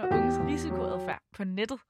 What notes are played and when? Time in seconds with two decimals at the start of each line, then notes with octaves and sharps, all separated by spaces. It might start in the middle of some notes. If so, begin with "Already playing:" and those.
0.03 F#4
0.11 E2 G4
0.40 E2
0.70 F#3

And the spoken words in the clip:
og unges risikoadfærd på nettet.